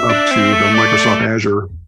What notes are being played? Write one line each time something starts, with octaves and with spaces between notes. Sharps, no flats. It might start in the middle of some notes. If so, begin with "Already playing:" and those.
Already playing: E5
D4
C4
A3
D5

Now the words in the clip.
up to the Microsoft Azure.